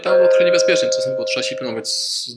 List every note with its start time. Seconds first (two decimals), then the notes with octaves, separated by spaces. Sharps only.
0.07 C5 D#5 F6